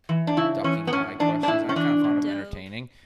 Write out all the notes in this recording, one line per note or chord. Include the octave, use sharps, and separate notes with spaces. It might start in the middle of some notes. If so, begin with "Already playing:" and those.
E3
D4
C#3 E4
E3 C#4
B3
A2 C#4
E3 D4
D4
A2 E4
C#4
E3 D4
B2